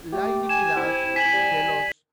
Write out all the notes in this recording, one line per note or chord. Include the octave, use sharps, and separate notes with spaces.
A3 G4
G#5 E7
C4 E4
G#5 B6 F#7
G3